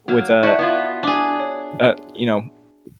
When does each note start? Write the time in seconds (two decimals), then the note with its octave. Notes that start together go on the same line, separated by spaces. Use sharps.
0.08 F#3 A#3
0.43 E4 F#4 D5 A5
0.59 B3 E4 F4
1.03 D4 G#4 D5 D6
1.40 C#5